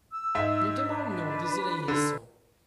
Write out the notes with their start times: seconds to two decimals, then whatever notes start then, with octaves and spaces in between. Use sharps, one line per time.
0.10 E6
0.35 G#2 E5
0.88 D4 B4
1.88 D3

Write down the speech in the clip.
Não tem mal nenhum dizerem isso.